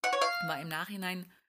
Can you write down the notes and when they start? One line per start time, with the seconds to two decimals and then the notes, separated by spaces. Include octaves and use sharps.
0.04 F#5
0.13 C#5
0.22 F5